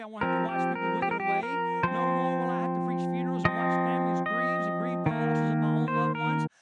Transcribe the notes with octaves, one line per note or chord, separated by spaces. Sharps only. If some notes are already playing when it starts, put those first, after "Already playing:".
F3 C4 A#4
G4
A#4
G4
A#4
G4
A#4
F3 C4 C5
F3 C4 D#5
D#5
D#3 A#3
C5
A#4